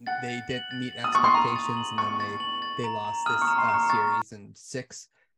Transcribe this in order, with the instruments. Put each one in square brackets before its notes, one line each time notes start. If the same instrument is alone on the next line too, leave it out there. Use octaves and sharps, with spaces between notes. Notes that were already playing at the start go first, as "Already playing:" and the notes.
[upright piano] F#5 [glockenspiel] A6
[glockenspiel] A6
F#7
A6
F#7
[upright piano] D#6
[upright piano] C#6 [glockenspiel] A6
[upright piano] C6
[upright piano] A#5 [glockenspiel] D#7
[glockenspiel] A6
F#7
[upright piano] C#6 [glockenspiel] A6
[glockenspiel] A6
F#7
A6
A#5
A#5
[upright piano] D#6 [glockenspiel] F6
[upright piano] C#6
[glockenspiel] A#5
[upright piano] C6
[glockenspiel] A#5
[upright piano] C#6
[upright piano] C#6 [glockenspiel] A6